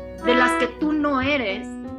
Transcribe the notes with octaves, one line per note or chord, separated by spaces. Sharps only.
E4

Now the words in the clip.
de las que tú no eres